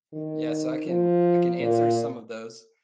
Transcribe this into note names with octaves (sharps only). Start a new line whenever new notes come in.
D#3
F3
A#2